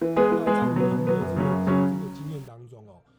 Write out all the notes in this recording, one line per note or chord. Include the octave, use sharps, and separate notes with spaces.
E3
G#3 B3 G#4
E3
G#3 B3 G#4
B2
F#3 B3
B2
F#3 B3
F#2
C#3 F#3 C#4
F#2
C#3 F#3 C#4